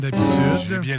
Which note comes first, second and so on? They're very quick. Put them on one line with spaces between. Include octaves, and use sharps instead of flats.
G3 G#2 C#3 F2 F#3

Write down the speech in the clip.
d'habitude. J'ai bien